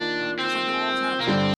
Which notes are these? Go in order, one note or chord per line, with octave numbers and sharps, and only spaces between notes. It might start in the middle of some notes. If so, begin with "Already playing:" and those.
Already playing: D#3 A#3 D4 F4
C4
A#3
G2 D3 G3 C4 D4